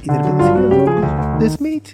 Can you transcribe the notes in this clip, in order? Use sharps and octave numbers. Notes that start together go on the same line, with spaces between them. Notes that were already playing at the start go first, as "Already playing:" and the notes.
D3
F#3
G2 F4
F#3 F#4
C#3 G4
F3 G#4
D2
D2
D#3